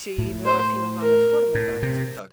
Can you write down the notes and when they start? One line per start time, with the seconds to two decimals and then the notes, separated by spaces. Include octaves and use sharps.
0.18 A2
0.45 C5
1.00 A#4
1.55 A2
1.82 C3